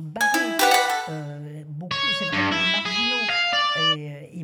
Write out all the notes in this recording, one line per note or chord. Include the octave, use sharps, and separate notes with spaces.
G#5
E4
G4 B4 F#5
F#5 B5
A4
C#5
G2
E4
G#4
F5
D5